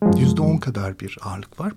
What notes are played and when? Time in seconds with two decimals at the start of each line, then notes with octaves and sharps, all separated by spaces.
0.02 G#3
0.06 F3
0.09 F#2